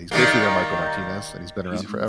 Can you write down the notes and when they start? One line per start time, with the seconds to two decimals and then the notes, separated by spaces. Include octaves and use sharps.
0.11 D#3 G3 A#3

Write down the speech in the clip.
He's basically their Michael Martinez, and he's been around he's forever.